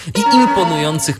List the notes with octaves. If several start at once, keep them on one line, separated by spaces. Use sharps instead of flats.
A#4
C#4
B3
C#4
A3